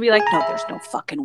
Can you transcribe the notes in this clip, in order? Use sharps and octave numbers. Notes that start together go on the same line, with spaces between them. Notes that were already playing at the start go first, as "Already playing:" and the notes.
G#4
G#5
A#5
B5
E5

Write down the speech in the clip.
be like, no, there's no fucking